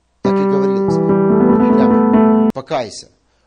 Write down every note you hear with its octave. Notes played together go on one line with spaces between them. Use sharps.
G3
E3
G3
A3
B3
A3
B3
A3
B3
A3
A3